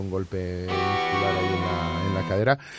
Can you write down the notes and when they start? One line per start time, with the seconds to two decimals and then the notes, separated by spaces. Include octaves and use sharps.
0.69 E3 B3 F#4 G4 C#6
1.60 C5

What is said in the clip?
un golpe muscular ahí en la, en la cadera.